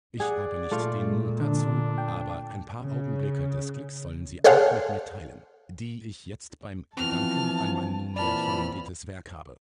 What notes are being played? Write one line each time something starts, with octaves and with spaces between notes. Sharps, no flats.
G#4 D5 F#5
A#2 A3 F4 F5
G#3
D3 D4
G5
C#3
G#4 A4 C5 C#5 F5 F#5
E3 F3 B3 C4 A5 F6
A#2 E3 C4 D5 A5 B5 F6